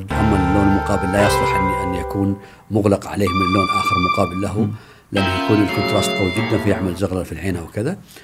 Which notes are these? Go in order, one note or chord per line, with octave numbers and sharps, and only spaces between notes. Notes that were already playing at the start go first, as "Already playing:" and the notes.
D2 B2 A4 A#4 G5
C2 G4 B4 C5
D6
B3 C#4 F4 A#4 E5 G5
C#3 F#3 G3 A3 F5
A2 A#3 G4 C#5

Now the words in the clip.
أما اللون المقابل لا يصلح أن أن يكون مغلق عليه من لون آخر مقابل له لأنه يكون ال contrast قوي جدا فيعمل زغلل في العين أو كذا.